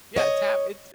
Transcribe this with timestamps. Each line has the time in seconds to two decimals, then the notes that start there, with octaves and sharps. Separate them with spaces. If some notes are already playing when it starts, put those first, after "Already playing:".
0.16 C#5 D#5